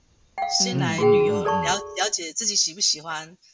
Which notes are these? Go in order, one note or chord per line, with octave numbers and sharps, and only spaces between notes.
F5 G5
F#4 G#4 G5
F#4
A4 D5 A5 C#6